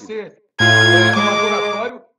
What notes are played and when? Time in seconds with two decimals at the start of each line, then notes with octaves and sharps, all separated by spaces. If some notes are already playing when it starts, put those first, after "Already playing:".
0.60 A2 F4 G#6
1.16 G#3 D6